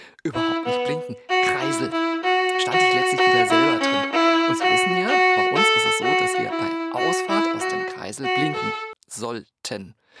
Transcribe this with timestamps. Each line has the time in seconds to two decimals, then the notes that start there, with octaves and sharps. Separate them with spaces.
0.34 E4
0.65 B3
1.29 F#4
1.61 E4
1.92 E4
2.24 F#4
2.71 F#4
3.18 F#4
3.50 E4
3.81 C#4
4.13 E4
4.60 F#4
5.08 F#4
5.55 A4
6.02 F#4
6.50 E4
6.97 F#4
7.29 E4
7.60 F#4
8.24 F#4
8.55 A4